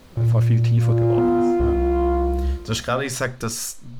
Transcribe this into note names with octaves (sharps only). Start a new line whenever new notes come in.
A#2
F4
B3
C2